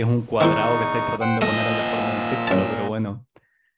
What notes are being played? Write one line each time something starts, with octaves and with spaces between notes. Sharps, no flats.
E2 D#3 D#4 E4 C6 C#6
C5 F#5 G5
A#2 F3 A3 D#5 E6
F#2 A5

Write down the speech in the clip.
Es un cuadrado que estáis tratando de poner en la forma de un círculo, pero bueno.